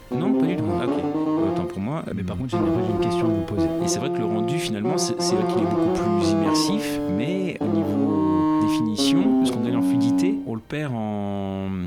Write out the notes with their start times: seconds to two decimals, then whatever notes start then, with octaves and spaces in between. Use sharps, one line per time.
0.11 B2
0.22 C3
0.34 C3
0.45 D3
0.57 D#3
0.68 F3
0.87 C#3
0.91 D3
1.03 D3
1.14 D#3
1.26 D#3
1.38 E3
1.49 F3
2.53 F3
2.61 D#3
2.64 E3
2.76 F#3
2.87 F3
2.99 F3
3.22 E3
3.57 E3
3.68 E3
3.79 F3
3.91 F3
4.84 F#3
4.95 F3
5.18 F3
5.30 F#3
5.41 F3
5.53 F#3
5.60 E3
5.64 F3
5.75 E3
5.87 F#3
5.98 F3
6.22 E3
6.45 D#3
6.64 D#3
6.68 D3
7.61 D3
7.67 F3
7.72 E3
7.83 D3
7.95 C#3
8.06 D#3
8.98 C#3
9.21 C3
9.45 B2
9.67 F#2